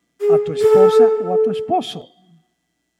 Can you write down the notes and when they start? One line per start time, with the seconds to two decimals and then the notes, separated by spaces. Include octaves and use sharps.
0.21 G#4
0.61 A4